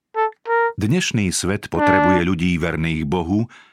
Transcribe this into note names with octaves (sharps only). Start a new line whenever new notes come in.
A4
A#4
D4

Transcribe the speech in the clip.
Dnešný svet potrebuje ľudí verných Bohu,